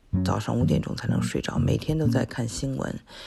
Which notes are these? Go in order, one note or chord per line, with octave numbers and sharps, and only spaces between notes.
F#2 F#3 A#3 C#4
F#2 D#3 F#3 A#3
A#2 F#3 A#3
F#2 C#3 A#3
A#2 A#3 C#4